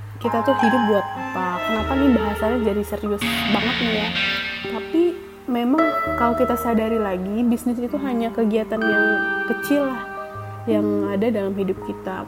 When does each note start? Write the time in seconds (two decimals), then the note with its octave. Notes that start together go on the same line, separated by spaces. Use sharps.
0.24 G#3 C4 C5 G#5 A#5
0.44 G6 F#7
0.59 G5 G#5 C6 G#6
1.16 C4 A5
1.53 D#4 E5
1.88 A4 A#4
2.41 G#4
3.22 E2 C#3
3.59 F2
4.16 G3
5.78 E5
7.89 G3 G#3
8.82 E4 G4 G#4 G6